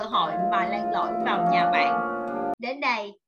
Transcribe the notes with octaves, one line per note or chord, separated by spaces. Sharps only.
D#3 F#3 A3 F4
E4
D#4
D#4
D#3 F#3 A3 F4
F4
E4
D3 F3 A#3 D#4
D4
C#4
D4
D3 F3 A#3 C#4
D3 G3 A#3 D4